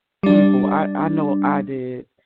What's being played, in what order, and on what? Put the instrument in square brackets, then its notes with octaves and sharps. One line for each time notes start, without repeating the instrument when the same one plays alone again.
[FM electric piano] G3 D4